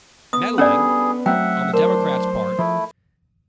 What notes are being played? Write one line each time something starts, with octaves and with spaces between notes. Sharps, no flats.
B3 D#6
G3 C#4 D4 G#4 A4 D5 F#5
F#3 A3 C4 E5 F#5 G5
D4 A#4 C5
F3 A3 E4